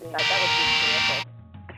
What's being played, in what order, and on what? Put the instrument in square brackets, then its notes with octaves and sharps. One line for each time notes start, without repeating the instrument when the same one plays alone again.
[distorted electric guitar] G4 A#4